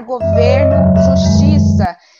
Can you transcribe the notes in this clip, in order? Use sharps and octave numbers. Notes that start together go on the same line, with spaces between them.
F#2 E3 G#3 E5
D#5
C#5
D#5
E2 C#3 F#3 E5
E5
F#2 D#3 G#3